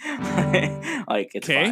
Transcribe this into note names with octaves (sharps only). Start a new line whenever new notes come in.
E2 D3 G3